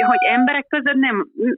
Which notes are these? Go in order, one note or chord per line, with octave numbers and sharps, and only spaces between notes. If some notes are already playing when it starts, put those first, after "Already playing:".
Already playing: F#5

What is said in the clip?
hogy emberek között nem,